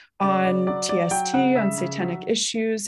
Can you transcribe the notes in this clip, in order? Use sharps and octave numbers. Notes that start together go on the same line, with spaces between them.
C#3 D5
C#3 D5
F#3 D5
F#3 D5
F#3 G5
C#3 F#5
C#3 E5
C#3
F#3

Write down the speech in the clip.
on TST, on satanic issues.